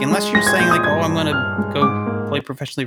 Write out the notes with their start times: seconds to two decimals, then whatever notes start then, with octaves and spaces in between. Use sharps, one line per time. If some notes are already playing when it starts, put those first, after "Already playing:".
Already playing: G#3
0.11 G#3
0.35 G#3 A#6
0.47 G#6
0.59 A#2 G6
0.71 D#6
0.83 G2 G#6
1.08 G2
1.32 G2 F6
1.58 G#3
1.82 G#2 D6
2.06 A#3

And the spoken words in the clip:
unless you're saying like, oh, I'm going to go play professionally